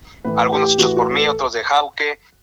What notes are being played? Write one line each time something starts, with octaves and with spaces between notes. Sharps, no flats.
A2 E3 B4
G4
A2 E3 F#4
F#4
A4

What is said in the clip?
algunos hechos por mí, otros de Jauke,